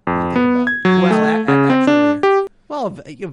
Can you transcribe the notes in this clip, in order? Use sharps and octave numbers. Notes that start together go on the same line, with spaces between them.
F2
B3
G#6
F#3
A3
C#3
C4
D4
G4